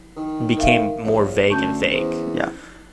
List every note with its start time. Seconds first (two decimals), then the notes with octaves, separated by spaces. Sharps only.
0.16 D#3
0.57 A#4 E5 F5
1.05 A#1 C#5
1.50 D2 C#4 A5 G6
1.90 E2 C5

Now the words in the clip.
became more vague and vague Yeah.